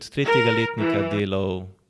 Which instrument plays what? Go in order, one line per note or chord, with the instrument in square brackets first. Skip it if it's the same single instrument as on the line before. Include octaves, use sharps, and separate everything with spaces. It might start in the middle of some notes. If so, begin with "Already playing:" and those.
[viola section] A#4
E3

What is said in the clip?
od tretjega letnika delal